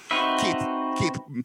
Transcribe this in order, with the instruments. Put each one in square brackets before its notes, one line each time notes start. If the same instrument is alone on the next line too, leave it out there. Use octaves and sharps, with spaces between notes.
[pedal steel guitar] C4 D#4 F#4 B4 E5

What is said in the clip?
két, két